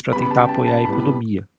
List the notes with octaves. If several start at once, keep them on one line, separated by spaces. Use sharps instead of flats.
C#3 G3 B3 B5
A5
G5
A5
A5
A2 G3 B3 B5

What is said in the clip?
para tentar apoiar a economia.